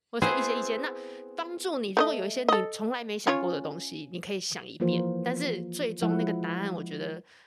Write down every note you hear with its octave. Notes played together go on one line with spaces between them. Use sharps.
B3 C4 E4 G#4 C5
A3 C5 D#5
A4 D#5
C#4 F4 C#5
E3 F3 A#3 F4 A#4 C5
F3 G#3 E4 F#5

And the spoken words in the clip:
或是一些意见，那帮助你。如果有一些你从来没想过的东西，你可以想一遍。但是最终那个答案，我觉得